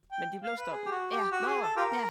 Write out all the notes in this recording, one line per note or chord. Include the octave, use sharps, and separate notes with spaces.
G5
F5
B4
G#4
G4
F#4
G4
F#4
G4
G#4
A4
F4 G4 A#4